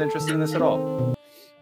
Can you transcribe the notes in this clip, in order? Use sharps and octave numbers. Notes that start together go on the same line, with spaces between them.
A4
D#3
C4
B2